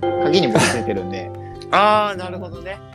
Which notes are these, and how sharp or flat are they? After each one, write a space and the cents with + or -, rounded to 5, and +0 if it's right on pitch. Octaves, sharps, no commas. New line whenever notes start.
F4 +0 C5 +5 G5 +0